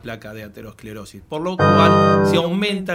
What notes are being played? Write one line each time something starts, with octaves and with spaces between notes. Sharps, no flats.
G2 D3 E3 G3 D#5 G6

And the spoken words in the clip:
placa de aterosclerosis, por lo cual se aumenta